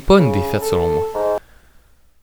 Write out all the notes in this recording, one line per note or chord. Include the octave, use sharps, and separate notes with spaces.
C#3
A4
G#2